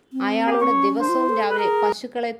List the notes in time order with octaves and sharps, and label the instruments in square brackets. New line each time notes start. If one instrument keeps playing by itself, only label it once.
[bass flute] C4
[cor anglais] G#4
G4
[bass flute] C4 [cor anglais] C#5
[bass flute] C#4
[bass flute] D4 [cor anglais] C5
[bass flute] F4
E4
A4
[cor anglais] B4
[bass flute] G#4 [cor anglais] A#4